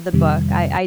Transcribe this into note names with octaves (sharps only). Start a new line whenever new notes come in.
F2 C3 D#3 G3